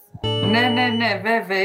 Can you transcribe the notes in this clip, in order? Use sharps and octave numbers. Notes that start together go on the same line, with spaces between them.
A2 D4 A4 F#7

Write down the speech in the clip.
Ναι, ναι, ναι, βέβαια.